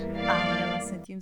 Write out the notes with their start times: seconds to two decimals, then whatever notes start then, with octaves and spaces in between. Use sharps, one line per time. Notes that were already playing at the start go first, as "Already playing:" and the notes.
Already playing: E2 E3 G3 A#3
0.18 D5 F5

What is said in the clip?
Ale vlastně tím